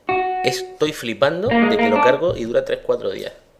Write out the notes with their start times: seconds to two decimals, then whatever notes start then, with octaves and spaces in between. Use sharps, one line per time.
0.09 F#4
1.51 A#3
1.62 G#3
1.79 A#3
1.96 D4